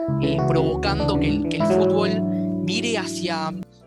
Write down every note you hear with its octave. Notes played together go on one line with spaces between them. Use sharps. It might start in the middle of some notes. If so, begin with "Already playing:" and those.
Already playing: E4
C#2
C#3 E3
C#2 F#4
C#3 E3
D2
C#3 E3
D2 D4
C#3 E3
G#2
E3
G#2 E4
F#3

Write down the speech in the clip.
eh, provocando que el, que el, fútbol vire hacia,